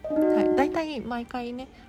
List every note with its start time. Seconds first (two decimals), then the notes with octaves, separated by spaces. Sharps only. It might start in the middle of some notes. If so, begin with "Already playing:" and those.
0.04 D#5
0.10 D4
0.16 D#4
0.22 F#4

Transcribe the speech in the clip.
はい、だいたい毎回ね